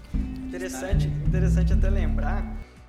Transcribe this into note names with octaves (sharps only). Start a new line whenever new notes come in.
C4
D3
B1 E3
D1